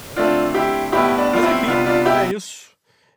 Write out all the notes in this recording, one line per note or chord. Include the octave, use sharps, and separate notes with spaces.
D3 A3 C4 D4 F4
E4 G4
A2 G3 B3 E4 G4
D4
F4
C4 E4
C3 G3 B3 D4 F4
D4 F4
E4 G4